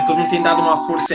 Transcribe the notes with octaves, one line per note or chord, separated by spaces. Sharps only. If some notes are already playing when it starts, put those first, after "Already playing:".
Already playing: B3 G5
D4 A#5
B5
A#5
F#4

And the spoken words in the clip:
Todo mundo tem dado uma força